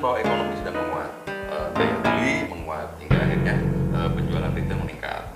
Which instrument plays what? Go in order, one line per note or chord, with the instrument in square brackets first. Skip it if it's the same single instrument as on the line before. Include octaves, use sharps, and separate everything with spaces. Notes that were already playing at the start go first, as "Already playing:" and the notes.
[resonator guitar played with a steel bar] D3 F4 [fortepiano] G#3
[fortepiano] D#4 B4
[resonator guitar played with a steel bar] G3
[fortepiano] A1 A#3 [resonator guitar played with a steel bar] G#3
[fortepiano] A#1 [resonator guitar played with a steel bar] A#3 E4 G#5
[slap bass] F1 C#3 E3 F#3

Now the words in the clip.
bahwa ekonomi sedang menguat, e, daya beli menguat hingga akhirnya e, penjualan retail meningkat,